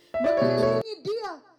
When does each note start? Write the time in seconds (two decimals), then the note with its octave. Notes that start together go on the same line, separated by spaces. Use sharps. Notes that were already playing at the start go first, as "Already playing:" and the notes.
0.14 E5
0.24 E4 D5
0.37 B2 C#5
0.58 A3 C#5